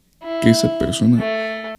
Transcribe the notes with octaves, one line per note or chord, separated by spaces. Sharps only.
E4
A3 A4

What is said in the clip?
que esa persona